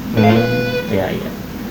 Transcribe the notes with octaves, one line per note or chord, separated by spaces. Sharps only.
B4
F5
F4
B4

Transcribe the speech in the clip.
Hmm, iya iya.